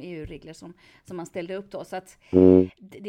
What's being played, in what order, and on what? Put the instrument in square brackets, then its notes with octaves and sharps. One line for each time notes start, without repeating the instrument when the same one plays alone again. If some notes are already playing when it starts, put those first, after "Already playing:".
[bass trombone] F#2